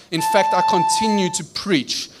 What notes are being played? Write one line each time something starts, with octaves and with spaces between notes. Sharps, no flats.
A5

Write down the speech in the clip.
In fact, I continued to preach.